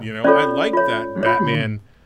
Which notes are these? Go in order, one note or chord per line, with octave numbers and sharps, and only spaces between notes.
C#4 F4 A4 C#5 D5
F4 C#5
F4 C#5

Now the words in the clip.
You know, I liked that Batman